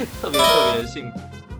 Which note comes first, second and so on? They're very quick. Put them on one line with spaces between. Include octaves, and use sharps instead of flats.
D5 E4 D#5 A#4